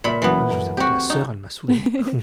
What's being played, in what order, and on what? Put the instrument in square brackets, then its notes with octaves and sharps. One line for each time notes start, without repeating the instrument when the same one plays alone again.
[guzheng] A#2 B5 [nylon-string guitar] C#3 E5
[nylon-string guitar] E2 F#3 C#4 [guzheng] E3 B3
[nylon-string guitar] F#2 D3 A#4
[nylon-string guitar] D2 C4 A#4 [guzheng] F#4 G4
[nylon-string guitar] D4 [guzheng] D#4